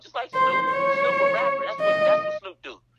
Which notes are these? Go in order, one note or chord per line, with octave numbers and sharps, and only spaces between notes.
C5
C#5
D#5